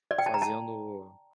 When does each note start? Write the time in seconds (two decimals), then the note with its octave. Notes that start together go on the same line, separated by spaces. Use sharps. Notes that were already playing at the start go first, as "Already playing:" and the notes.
0.11 D5
0.18 G5
0.26 A5
0.34 A#5
0.42 A5